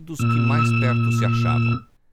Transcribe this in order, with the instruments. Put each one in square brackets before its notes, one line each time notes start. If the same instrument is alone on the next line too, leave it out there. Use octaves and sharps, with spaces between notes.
[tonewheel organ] A#2 E6